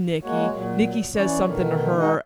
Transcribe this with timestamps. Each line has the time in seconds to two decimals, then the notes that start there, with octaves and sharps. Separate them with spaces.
0.23 G#3 A#3 F#4 C#5
0.52 A#2 F#3
1.15 E3 C#4 C#5 D5
1.44 B2 D#3 A3
1.98 G#3 D#4 F#4 D#5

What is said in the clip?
Nikki. Nikki says something to her,